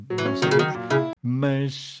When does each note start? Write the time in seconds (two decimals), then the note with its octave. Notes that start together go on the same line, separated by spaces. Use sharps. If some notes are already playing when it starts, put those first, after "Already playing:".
0.10 F#3
0.18 E3
0.26 C#4
0.42 D#3 F#3
0.51 C#3
0.58 D#3 F#3
0.75 A#2
0.90 C#3 E4